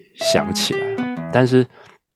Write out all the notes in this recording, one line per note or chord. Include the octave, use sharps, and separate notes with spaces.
E5
G#3
G4
B3
E2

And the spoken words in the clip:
响起来哈，但是。